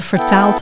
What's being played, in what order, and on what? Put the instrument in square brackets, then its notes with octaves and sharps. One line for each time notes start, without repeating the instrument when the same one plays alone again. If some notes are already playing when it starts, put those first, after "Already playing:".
[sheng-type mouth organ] B3 E4 A4 G5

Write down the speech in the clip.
vertaald